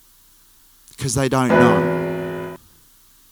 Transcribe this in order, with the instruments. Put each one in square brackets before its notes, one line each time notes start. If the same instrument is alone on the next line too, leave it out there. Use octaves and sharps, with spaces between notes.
[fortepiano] G#1 E2 B4